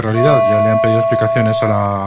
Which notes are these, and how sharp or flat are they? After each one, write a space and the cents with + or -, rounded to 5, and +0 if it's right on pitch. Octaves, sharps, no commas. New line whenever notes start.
E5 +10 C#6 +0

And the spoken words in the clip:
realidad. Ya le han pedido explicaciones a la